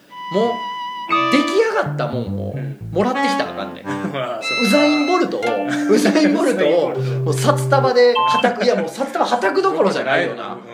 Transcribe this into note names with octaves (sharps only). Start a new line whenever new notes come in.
B5
E4 D5 D#6 C#7 E7
D3
A#2
G2
C#3
A1
C#4
F2
G2
E6 C7
D4 F5
C3
A5 C6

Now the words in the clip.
もう出来上がったもんをうん。もらってきたらあかんね、 まあそう。ウザイン・ボルトを ウザイン・ボルトをもう札束ではたくいやもう札束はたくどころじゃないよな、